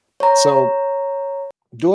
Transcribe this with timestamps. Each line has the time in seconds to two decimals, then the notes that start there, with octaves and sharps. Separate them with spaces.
0.20 C#5 A#5